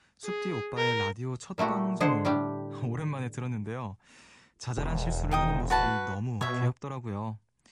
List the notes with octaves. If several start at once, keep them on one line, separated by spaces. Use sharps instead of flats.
G#4
A#4
A#2 A3 E4 F#4 G4
D3 G#3 G#4 C5 F#5
A2 G3 D4 G4
E1
D#4 G5 D#6
F#4 B4 A5
B2 C#5 E5